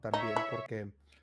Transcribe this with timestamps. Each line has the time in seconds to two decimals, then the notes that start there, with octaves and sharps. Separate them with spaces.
0.14 D#4 C#5 E5
0.36 E4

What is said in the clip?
También, porque